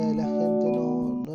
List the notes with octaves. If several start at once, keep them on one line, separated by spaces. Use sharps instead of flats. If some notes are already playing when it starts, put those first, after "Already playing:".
Already playing: A3
D4 F#4 D5 F#5
B3